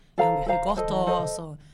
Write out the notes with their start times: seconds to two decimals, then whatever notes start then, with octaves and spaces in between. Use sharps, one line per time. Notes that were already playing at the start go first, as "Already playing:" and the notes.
0.18 A4 C5 F5 A#5
0.46 A4 C5 F5 A#5
0.77 A4 C5 D#5
1.07 A4 C5 D#5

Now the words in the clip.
es un viaje costoso,